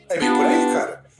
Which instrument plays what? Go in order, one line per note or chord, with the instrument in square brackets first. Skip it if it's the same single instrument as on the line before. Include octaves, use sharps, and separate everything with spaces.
[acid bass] B3 [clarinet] D4 [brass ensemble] F4 G4